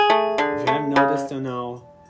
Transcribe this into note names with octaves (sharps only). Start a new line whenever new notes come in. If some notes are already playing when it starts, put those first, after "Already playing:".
Already playing: G#4
A3
D3
A3
C#3